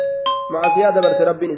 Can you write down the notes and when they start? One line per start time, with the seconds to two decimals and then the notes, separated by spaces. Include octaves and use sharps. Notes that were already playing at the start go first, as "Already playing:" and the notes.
Already playing: C#5
0.26 C6
0.64 G#5
1.03 C#5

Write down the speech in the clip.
Macasiyaa dabarte rabbiin